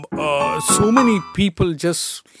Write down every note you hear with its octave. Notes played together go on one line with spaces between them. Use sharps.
D2 C#3 E3
E2 A5 C#6
D3 F#3 B3 C#6 E6
E2 B5 D6